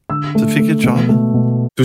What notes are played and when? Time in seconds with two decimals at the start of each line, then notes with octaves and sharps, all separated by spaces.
0.10 D3 E6
0.35 A3
0.59 A3
0.83 B2
1.09 A3
1.34 B2